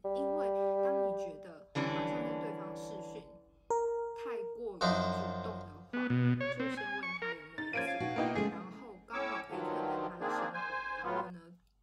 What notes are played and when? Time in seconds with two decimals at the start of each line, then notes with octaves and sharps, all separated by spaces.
0.05 G3
1.75 D3 E3 G3 C#4 D4
3.70 A#4
4.81 F#2 F3 D4 D#4
5.93 B3
6.10 B2
6.41 C#5
6.60 C4
6.77 G#5
7.03 C#6
7.22 A#4
7.58 D#4 A6
7.73 F3 A#3 C#4 C5 G#6 D7 D#7
7.87 F5
8.00 B2 D#4 F#4
8.16 B2 A#3 B3 D#4 E4 G5
8.35 C#3 G#3 A3 G#4
9.13 A2 C#4 C#5 D6 E6
9.49 G2 D#3 F3 F#3
10.21 D#3 A#3 C4 D4 G#4
10.54 C5 G#5
11.03 A2 F#3 B3 F4